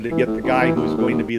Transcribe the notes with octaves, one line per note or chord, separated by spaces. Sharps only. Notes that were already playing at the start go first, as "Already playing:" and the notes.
E3
A2
A1
E3
D#2
A2
D#2